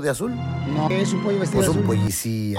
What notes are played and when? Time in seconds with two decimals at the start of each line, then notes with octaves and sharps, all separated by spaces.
0.20 F2 C3 E3 F5
0.54 C#3 F#3 A3 C4 B5
0.87 C3 F3 A3 C4 C6
1.20 C#3 E3 G#3
1.54 G#2 D#3 F#3 A#5